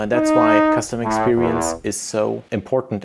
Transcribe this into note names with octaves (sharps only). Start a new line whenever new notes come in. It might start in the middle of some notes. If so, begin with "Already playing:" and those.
D#4
A2
E2